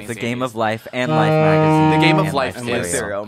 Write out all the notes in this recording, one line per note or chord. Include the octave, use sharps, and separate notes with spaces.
D#3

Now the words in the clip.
70s, the Game of Life and Life magazine. The Game of and Life and Life is cereal.